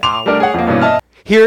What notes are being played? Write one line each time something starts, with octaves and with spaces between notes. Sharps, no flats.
C6 D6 F7
G3 A3 D4 A#4 D5
G#4 C#5 F#5
F2 A#3
G2 B2 E3 A#3 B3 C#4
D#5 E5 A5 F6